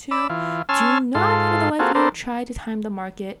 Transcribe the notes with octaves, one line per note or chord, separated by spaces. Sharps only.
D5 B5 E6
E3 F4
C#4 G#5 A5 C6 E6 F6
G#2 F4 A4 C6
A#3 C4 F4 F#4 G#4 A4
B3 C4 D4 A4 A#4 C5